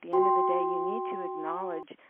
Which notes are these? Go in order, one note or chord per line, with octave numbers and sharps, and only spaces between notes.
F#4 G5 C6